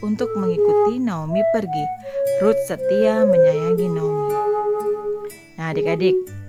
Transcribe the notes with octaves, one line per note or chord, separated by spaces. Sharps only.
A4
G#4
E5
F#5
C#5
C5
C5
C#5
C5
A4
G#4
G#4
G#4
F#4